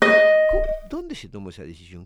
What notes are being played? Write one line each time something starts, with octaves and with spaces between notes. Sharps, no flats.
D#5